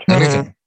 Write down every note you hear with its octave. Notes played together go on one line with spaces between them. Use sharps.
F#3
D3
C#3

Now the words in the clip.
treatment? anything?